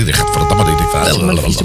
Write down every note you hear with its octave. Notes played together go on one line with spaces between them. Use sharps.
G#4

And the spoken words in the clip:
Is dat. Ik van... Vieze man- vieze